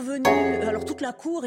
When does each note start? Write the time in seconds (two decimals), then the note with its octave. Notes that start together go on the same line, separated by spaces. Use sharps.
0.25 F2 G4 G#4 C#5 E5 F#5 A#5